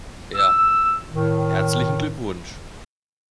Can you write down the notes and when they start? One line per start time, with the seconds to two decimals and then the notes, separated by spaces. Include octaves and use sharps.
0.35 E6
1.11 A2 D#3